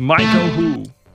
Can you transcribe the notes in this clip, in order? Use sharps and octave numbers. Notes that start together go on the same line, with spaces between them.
A3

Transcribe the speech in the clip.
Michael Who。